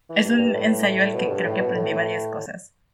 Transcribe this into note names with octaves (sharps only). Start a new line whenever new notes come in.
E3
G2
G2
A2
B2
G2
A2
B2
A2